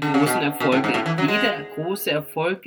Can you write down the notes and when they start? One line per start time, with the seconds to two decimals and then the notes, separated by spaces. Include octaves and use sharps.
0.02 D3
0.14 C#3
0.26 B2
0.60 B2
0.72 A2
0.84 G#2
0.94 A2
1.06 E3
1.18 F#3
1.28 G#3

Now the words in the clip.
großen Erfolge. Jeder große Erfolg